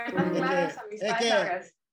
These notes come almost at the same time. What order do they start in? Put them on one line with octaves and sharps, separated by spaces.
F#3 D#4 F3